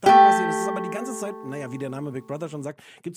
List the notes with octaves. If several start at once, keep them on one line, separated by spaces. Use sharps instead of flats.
A3 G4